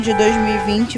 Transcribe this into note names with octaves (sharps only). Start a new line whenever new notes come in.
A4 B4 G5 G#5